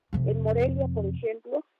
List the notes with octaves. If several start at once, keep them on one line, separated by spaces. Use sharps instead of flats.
F2 C3